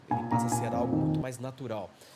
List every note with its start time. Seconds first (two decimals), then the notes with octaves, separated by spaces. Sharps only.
0.11 A#2 G#5
0.31 A#2 A#5
0.52 A#2 G#5
0.73 F2
0.92 D#3